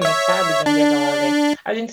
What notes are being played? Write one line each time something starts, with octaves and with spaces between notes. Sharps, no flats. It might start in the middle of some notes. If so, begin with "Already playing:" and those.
C#5 E5
D4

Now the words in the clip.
não sabe de onde é que ela vem. A gente